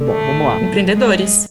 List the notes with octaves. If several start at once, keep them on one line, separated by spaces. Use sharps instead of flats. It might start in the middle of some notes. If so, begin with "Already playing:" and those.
Already playing: D2 D3
A2 A3
G#3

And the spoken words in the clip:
bom, vamos lá. Empreendedores.